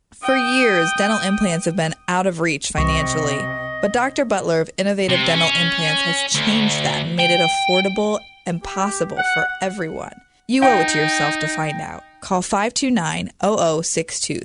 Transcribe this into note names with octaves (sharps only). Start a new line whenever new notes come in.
G5 D#6
C2 C3 D#5 C#6
C3
C#4
D2
G5
G4
F#5
D#4 G5